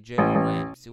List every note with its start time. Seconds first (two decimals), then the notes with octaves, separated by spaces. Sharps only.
0.18 A1
0.35 A1